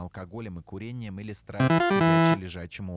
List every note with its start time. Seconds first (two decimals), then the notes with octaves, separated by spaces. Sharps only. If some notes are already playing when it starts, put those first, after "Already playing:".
1.60 C3
1.70 E3
1.80 F4
1.90 G3
2.01 E3